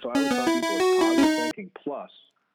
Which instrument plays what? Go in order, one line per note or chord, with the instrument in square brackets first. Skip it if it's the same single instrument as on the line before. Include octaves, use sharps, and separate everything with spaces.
[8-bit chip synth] C#4
B3
E4
E4
F#4
E4
C#4
D#4